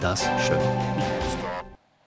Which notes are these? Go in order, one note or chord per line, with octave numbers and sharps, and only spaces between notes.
B2 G3 C5 G5 A5